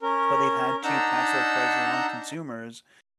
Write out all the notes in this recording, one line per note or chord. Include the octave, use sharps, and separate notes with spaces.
C#4 A#4
D4 D#4 F#5 A#5 E6 G6